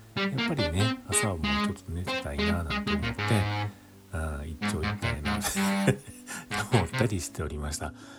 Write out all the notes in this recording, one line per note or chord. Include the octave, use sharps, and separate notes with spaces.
G3
A#3
D4
C4
G#3
G#3
C4
G#3
G#3
G#3
A#2
G#2
G#2
G#2
A#2
G#2
G2
G#2
A#2
C3